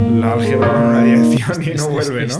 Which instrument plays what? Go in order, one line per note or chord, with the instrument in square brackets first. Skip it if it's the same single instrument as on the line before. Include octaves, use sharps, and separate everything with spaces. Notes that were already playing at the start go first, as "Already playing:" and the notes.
Already playing: [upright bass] G#2 [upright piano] A#3
[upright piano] A#3
G#3
[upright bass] A#2 [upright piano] A#3
[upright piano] A#3
D#4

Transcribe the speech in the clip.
la álgebra va en una dirección y no Es- vuelve, es- ¿no?